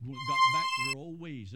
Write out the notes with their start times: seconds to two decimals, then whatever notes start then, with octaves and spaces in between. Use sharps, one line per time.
0.12 C6
0.61 E7